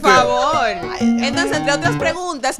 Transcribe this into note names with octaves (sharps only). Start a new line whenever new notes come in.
D5
F5
F#4
A#3
C#4
D#3
D3
F#2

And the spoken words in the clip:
por favor. Entonces, entre otras preguntas